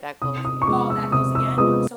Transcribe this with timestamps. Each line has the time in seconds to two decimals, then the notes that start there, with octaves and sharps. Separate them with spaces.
0.22 C3 D#6
0.45 D#6
0.62 C#6
0.67 F3 G#3 B3 D6
0.90 E6
1.12 C3 D#6
1.35 E6
1.58 F3 G#3 B3 D#6